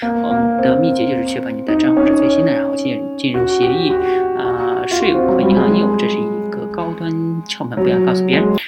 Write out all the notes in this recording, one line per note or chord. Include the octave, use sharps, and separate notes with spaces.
A#3
A#3
C4
D#4
C#4
F#4
G4
F#4
F#4
F4
F#4
C4
F#3
G3
G#3
F#3
G#3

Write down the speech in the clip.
我们的秘诀就是确保你的账户是最新的，然后进进入协议、啊税务和银行业务，这是一个高端窍门，不要告诉别人。